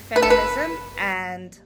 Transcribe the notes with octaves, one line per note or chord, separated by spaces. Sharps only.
B4
A4
B4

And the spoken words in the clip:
feminism and